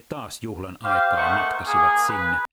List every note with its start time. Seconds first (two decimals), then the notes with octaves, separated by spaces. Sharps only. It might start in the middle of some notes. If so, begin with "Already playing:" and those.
0.83 G4 C5 F5
1.16 A3 A#3 D#4 C5 F#5 C#6
1.66 A#3 G#4
2.07 B4